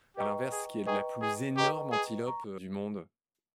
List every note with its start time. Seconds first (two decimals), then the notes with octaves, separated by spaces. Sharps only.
0.16 G4 B4 D#5 G5 A#5 C#6
0.52 G#4
0.86 G#4 B4 D#5 G5 A#5 C#6
1.22 G#4
1.57 G4 B4 D#5 G5 A#5 C#6
1.92 G#4
2.27 A#5 C#6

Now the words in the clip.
À l'inverse, qui est la plus énorme antilope du monde.